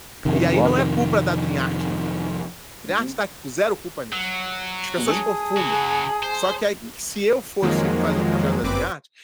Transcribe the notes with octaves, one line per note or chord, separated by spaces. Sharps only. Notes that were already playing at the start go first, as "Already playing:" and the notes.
F2 C3 D#3
F#3
G#4 A5 D#6
C#3 F#4
C5
F2 D#3 F3 F#3 G#3 A#3
G1 F#2 C4 B4 D6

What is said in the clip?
Concordo. E aí não é culpa da Drinhart, não. Drinhart está uhum. com zero culpa nisso. As pessoas uhum. confundem. Só que aí, uhum. se eu fosse fazer um projeto da Drinhart,